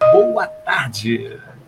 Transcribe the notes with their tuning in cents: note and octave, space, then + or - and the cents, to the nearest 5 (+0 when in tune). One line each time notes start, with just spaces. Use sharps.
D#5 +0 D#6 +0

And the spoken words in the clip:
Boa tarde.